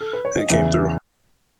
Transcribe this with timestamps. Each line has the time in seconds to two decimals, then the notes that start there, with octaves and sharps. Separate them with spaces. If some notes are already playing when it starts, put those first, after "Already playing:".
0.01 A4
0.13 B4
0.25 C#5
0.38 D#5
0.50 E2 C#3 E3 E5